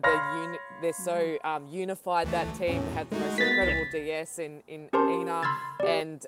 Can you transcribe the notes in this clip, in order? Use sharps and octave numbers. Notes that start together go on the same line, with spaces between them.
C#5 F5 B5 C6 F6 A#6
D2 E3 A3
E2 A2 F#3 C#4
G#3 A3 D#4 F#4
A#3 B3 B4 A6 B6
C2
C#4 G4 A#4 C5 A5 C6
B5 C6 E6 F6 G#6 A6
G4 D5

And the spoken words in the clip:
They're uni- they're so um, unified. That team. They have the most incredible yep. DS in in Ina. And